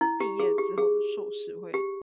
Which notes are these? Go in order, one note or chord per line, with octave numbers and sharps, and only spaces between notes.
E4
G4
G#4
G4
G#4
G4